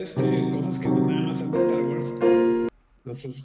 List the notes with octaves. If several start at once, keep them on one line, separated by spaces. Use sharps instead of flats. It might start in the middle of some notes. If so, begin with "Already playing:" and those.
C3 D#3 F#3
C3 D#3 F#3
A#3 F4 C5
A#3 F4 C5